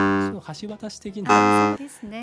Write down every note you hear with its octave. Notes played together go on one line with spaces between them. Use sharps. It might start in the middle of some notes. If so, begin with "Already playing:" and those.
Already playing: G2
G#2